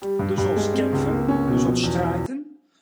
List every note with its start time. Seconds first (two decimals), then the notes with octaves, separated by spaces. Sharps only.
0.02 G3
0.19 G2
0.38 G2
0.56 G#3
0.73 C4
0.93 C#2
1.10 A#3
1.28 C#4
1.47 B2
1.65 F3
1.83 E2